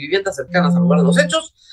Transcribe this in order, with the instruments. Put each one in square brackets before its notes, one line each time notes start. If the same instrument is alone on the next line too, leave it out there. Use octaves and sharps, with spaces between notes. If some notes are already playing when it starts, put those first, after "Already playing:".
[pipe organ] F3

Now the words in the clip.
viviendas cercanas al lugar de los hechos.